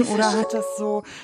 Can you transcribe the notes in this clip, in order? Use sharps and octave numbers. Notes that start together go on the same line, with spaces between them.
A4
F#4
A4
C#5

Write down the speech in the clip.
Nee, oder hat das so